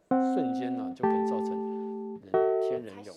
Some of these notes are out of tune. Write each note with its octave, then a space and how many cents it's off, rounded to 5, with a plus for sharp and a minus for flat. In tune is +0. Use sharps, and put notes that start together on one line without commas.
C4 +0 F#5 +0
A3 +0 G4 +0 A5 +0
F#4 +30 A4 +35 E5 -30